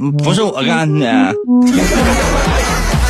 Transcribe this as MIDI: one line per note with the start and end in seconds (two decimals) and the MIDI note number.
0.09 0.37 50
0.38 0.53 67
0.61 0.77 58
0.86 1.04 67
1.10 1.23 60
1.29 1.44 68
1.45 1.73 59
1.73 1.85 54
1.93 2.13 58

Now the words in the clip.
：“不是我干的，